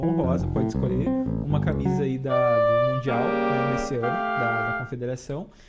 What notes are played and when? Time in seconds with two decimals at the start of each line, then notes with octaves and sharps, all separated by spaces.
0.03 E3
0.24 F2
0.39 F1
0.56 A2
0.74 C2
0.89 B1
1.06 C4
1.26 A1
1.50 G1
1.68 C#2
1.85 F#3
2.29 D5
3.07 C#3 G3 A#3 G4
4.02 A3 G4 F5